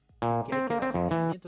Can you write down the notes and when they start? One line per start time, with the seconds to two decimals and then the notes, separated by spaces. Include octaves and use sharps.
0.22 A#2
0.52 C4
0.70 A#3
0.82 C4
0.94 F2
1.11 E3